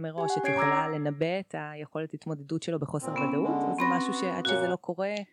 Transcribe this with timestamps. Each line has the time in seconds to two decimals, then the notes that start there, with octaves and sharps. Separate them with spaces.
0.18 G4 G#5
0.30 F#5
0.44 C#4 C#5 G#6 C7 D7
0.57 A#5 D6 E6 G#6 A#6
3.02 A#2 C4
3.16 B3 C#4
3.43 D3 G#3
3.79 B3 C4 F#4 B5 A#6
4.45 F#2 A#2 A#3 F#4 C#5